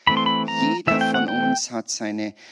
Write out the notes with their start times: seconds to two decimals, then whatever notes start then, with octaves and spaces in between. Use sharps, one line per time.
0.07 E3 A3 C4 B5
0.17 C6
0.26 B5
0.48 A#5
0.87 E3 A3 C4 E5
1.01 G5
1.14 F#5
1.28 G5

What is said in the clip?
Jeder von uns hat seine